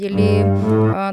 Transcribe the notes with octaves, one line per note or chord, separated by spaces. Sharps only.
G2
A2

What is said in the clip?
или а,